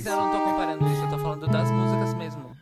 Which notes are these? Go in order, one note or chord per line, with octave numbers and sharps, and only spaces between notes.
D#4 G4
D3 G#4
B2 G#3 E4 A4